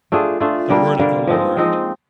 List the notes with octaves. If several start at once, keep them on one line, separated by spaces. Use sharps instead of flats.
A3 D4 F4 G#4
A3 D4 F4 G#4
D3 G3 A#3 D4
D3 G3 A#3 D4
F3 G#3 C4 D#4
F3 G#3 C4 D#4